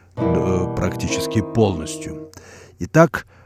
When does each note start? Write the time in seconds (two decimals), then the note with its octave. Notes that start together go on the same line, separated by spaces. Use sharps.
0.17 B2 E3 G3 A#3 E4
1.08 D#3 C4 E4